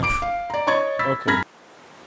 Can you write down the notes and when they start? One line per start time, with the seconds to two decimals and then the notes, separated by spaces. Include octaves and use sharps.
0.03 D6 D7
0.22 F5
0.50 D5 A#5
0.67 C#5 D#5 C#6 G#6 A6
0.99 B5 E6 A6 B6
1.27 F#2 B5 F6 G#6 A#6 B6